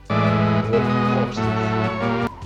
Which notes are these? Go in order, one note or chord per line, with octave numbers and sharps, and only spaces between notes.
A2 E3 G#3 D5
B2 G#3 E5
D#5
A2 F#3 A3
C#5
A#2 G3 A#3